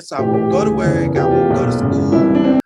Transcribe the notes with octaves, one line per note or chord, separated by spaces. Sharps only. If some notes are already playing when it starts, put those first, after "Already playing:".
A#1 A2 E3 G4
G4
D2 C#3 E3 G#4
F#1 E2 C#3 E3
F1 E2 C#3 E3 G4
F4
B1 A#2
G#1 F#2 C#3
C2 C3 E3 E4
D4
C4